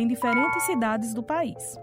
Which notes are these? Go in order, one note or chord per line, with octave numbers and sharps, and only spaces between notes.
B5
F6
C#7
A5
C#6